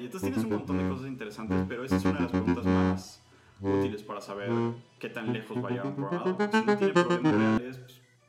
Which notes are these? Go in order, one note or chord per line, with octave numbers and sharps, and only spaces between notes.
G2
A2
G#2
F#2
F#2
F#2
F#2
F2
F#2
F2
F#2
G2
A#2
B2
B2
B2
C#3
C#3
F3
F#3
G#3
A3
G#3
G3
F3
F3
D#3
G#2
A2